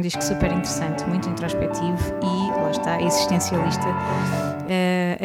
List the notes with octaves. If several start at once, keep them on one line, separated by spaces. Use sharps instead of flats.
D3 G5
A3 C#4
D3
A3 C#4
A2
G3 D4
A2 A5
G3 D4
B2 B5
A5
G3 B3 D4
G5
B2 A5
B5
G3 B3 D4 A5
G5
F#2 F#5
G5
C#3 F#3 A3 C#4 A5
A5
F#2 B5
A5
C#3 F#3 A3 C#4
D3 E5